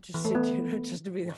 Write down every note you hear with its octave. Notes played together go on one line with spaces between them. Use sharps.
E3
A3
B3